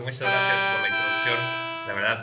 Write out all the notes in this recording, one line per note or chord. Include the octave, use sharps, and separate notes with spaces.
G3 G5
E4